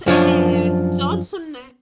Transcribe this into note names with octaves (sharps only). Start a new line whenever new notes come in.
F#2 F3 D4 C#5